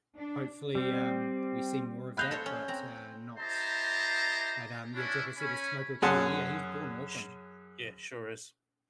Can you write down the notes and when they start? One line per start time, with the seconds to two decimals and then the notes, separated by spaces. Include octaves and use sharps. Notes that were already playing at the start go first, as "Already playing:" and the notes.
0.17 D4
0.75 G3 C4
2.17 D#5 F5 G#5 B5 F#6 G6
2.31 A4 C5 C#5
2.46 C#4
2.68 C4 A#5
3.39 E4 G4 C5 D#5 A5 A#5
4.94 C#4 D4 E4
5.37 C#4 G#5 B5
6.02 F#2 C#4 G#4 F#5 A5 C6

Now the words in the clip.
hopefully um, we see more of that, but uh, not. And um, yeah, Jacko said it's Timoko Kiwi. Yeah, he was born in Auckland. Yeah, sure is.